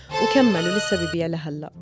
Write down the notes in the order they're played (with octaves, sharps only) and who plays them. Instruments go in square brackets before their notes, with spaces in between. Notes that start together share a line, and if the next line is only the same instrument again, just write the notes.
[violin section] A4 C5 A5
D#5 F#6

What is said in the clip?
وكمل ولسه ببيع لهلا.